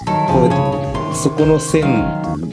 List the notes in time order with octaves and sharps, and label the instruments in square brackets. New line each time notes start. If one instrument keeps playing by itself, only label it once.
[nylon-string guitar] D#3 F#3 [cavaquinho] A4
[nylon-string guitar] C#3 F3
[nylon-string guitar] C#3 [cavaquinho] C#5
[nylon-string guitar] C#3
[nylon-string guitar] C3 D#3 [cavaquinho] C6
[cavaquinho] C5
[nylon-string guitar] D#3 F#3 [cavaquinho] F5